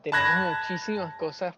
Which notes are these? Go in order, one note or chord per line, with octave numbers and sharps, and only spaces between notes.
A5 B5 F#6 G#6 A#6